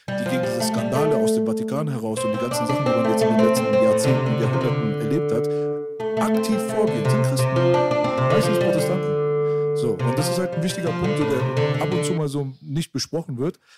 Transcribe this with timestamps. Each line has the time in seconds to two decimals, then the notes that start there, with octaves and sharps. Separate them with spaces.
0.08 G3
0.26 F3
0.43 G3
0.60 A3
0.78 G3
0.95 A3
2.17 C4
2.34 C4
2.51 D4
2.69 D4
2.86 C4
3.04 A3
3.21 A3
3.39 C4
3.56 C4
3.73 C4
3.91 A2
4.04 D3
4.08 C3
4.26 D3
4.43 C3
4.53 F3
4.61 D3
6.00 A3
6.17 A3
6.34 C4
6.52 C4
6.69 A3
6.87 D3
7.05 C3
7.39 C3
7.56 F3
7.74 D4
7.91 D4
8.04 C4
8.18 C3
8.30 D3
8.43 F3
8.61 G3
8.78 D3
9.99 C3
10.18 F3
10.52 G3
10.70 G3
10.87 F3
11.04 D3
11.21 A2
11.40 C3
11.57 D3
11.74 D3
11.92 D3